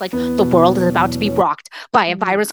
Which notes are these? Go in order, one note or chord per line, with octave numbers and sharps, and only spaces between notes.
E2 B3
B2
F#3
E2
C#4